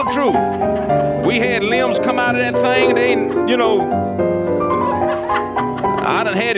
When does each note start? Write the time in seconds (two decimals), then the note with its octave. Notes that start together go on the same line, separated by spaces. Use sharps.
0.01 C6
0.06 B3 G5 B5
0.28 G5
0.34 G3 F5 G#5
0.61 D2 D#5 G5
0.88 D3 D5 F5
1.16 B3
1.44 G3
1.71 F4 F5
1.78 D#5
1.86 D5
1.94 D4 C5 D#5
2.26 B2
2.54 B3 B4 D5
2.75 G#4
2.81 F4 G4 B4
3.08 D4 G4
3.36 D4 F4
3.64 B3 G4
3.80 G5
3.91 G2 D5 F5
4.18 F3 C5 D#5
4.47 D4 B4 D5
4.60 D6
4.70 B3 C6
4.81 B5
4.92 G#5
5.01 F4 D#5 G5
5.29 B3 G#5 C6
5.56 B2 G5 B5
5.84 G3 G5 B5
6.11 F4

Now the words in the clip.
the truth. We had limbs come out of that thing. They, you know, I done had